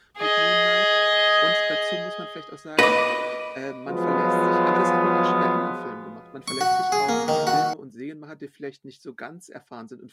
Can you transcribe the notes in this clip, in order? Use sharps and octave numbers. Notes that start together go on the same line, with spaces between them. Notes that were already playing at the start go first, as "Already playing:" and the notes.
G#4 D#5
B4 D#5 D6
F3 F#3 G#3 B3 F4
C#6
F#4
G#4
A#3
D#3
F#4